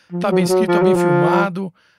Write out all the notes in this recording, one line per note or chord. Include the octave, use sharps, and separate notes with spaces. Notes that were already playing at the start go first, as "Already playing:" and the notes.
F3
G#3
F#3
F3
F#3
F3
F#3
F3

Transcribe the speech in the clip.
tá bem escrito, tá bem filmado,